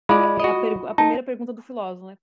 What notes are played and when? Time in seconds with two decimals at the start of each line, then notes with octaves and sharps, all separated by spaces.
0.09 G#3 F4 D5 F5 B5
0.40 F#4 D#5
0.98 D#4 A5